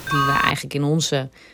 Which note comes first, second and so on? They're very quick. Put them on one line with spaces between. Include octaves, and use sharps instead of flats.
G6 C#6 D#6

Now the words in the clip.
Die we eigenlijk in onze